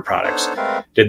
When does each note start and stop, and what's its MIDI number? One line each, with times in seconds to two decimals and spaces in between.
0.08 0.21 61
0.24 0.53 59
0.24 0.53 62
0.24 0.53 63
0.24 0.53 69
0.24 0.53 72
0.24 0.53 73
0.57 0.79 56
0.57 0.79 57
0.57 0.79 60
0.57 0.79 70
0.57 0.79 71
0.57 0.79 77